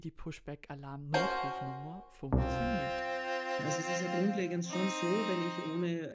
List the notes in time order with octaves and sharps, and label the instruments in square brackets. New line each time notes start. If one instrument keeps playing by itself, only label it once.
[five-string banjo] C#4 F#4 A#4 C5
[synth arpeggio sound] C2 [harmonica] C4 F4
[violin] C4 D#4